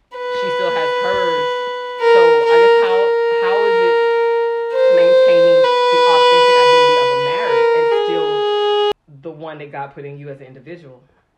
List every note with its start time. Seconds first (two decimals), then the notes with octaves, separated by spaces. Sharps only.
0.18 B4
2.00 A#4
2.45 A#4
2.91 A#4
4.73 C5
5.64 B4
7.45 A#4
7.91 G#4